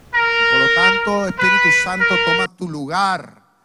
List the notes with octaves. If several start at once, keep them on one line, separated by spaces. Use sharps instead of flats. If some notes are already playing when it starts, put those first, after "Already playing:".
A#4
B4
A#4